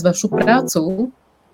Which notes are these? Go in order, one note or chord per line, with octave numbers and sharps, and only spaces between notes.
E3 B3 F#4 A4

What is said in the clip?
vašu prácu.